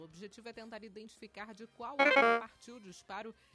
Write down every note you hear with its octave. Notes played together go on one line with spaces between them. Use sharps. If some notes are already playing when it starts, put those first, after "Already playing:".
C#4
D4
C5
C#4
A#3